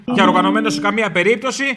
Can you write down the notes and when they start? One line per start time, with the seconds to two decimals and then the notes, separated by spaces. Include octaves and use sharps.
0.08 B3
0.16 A3
0.24 D4